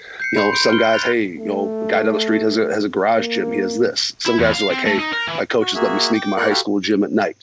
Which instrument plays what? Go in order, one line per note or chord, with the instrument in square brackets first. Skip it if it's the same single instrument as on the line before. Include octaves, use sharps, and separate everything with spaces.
[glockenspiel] G6 C7 C#7
B5 C6 G6
G6 D7
F6 G7
F#6 A6 F7
[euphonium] A3
A#3
[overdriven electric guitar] E4
E2
F5
C4
A3
D#4
A#4
E3
[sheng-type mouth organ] F#4
A#3 F#4 G#4 E5
G5 D6
A#3 F4 A#4 D5 F#6
F#4 G4 A4 F5 F#5 B5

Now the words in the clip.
You know, some guys, hey, you know, a guy down the street has a has a garage gym. He has this. Some guys are like, hey, my coaches let me sneak in my high school gym at night.